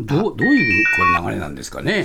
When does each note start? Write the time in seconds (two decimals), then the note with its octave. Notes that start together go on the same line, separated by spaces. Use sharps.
0.41 A#6
0.57 D7
0.71 E7
0.85 F#6
1.01 C#6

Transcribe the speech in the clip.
どうどういうこれ流れなんですかね。